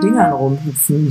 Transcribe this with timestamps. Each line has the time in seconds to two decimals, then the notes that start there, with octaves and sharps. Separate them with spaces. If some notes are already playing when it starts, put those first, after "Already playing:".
Already playing: D#4
0.19 F5